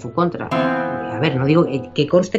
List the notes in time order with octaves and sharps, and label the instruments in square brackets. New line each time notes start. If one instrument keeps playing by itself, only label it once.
[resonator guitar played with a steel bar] E3 B3 C4 F4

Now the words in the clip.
su contra. A ver, no digo eh, que conste